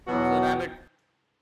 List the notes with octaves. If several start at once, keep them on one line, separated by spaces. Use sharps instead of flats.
E2 B2 F#3 B3 F#4